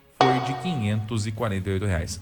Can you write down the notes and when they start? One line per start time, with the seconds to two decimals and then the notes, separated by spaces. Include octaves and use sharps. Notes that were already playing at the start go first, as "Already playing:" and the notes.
0.21 F#4